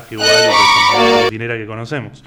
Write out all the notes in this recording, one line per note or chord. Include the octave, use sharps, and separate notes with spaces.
A4 D#5 F#6
A#5 B5 C#6 D6
A#3 F#4 D5